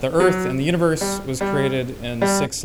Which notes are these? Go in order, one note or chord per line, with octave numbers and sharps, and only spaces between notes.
F#3
G3
G3
G3